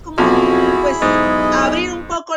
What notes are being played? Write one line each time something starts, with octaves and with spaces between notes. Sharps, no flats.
B1 F2 E4 F#4 G#4 B5
B1 G#2 D#5